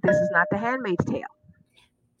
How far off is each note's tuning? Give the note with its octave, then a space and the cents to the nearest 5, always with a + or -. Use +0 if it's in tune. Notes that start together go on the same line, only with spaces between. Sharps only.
D#5 -40